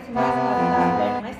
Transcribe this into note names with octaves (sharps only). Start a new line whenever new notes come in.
C3 B3
C3
F2
F2
G#2